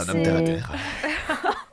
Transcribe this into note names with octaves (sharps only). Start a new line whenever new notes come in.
E3